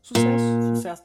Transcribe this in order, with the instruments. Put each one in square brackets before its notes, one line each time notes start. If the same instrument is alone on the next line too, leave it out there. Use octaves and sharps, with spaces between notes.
[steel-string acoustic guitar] A#2